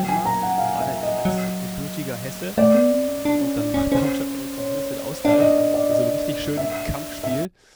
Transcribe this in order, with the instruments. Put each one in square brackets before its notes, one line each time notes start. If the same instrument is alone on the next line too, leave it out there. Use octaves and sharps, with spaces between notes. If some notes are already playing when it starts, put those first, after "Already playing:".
Already playing: [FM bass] F#3 [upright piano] G5
[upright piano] G#5
A#5
F#5
F5
E5
D#5
[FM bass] F#3
[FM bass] A3 [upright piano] D5
[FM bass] B3
C4
C#4
D4
C#4
D4
C#4
[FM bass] C#4 [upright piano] C5
[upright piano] C#5
[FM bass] D4 [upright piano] D5
[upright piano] D#5
D#5
D5
D#5
E5
E5